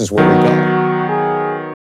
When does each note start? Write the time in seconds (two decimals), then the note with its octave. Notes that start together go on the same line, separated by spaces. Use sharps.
0.18 D#3 F#3 B3 D#4 F#4
0.63 F#4
1.08 G#4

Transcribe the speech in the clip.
is what we got.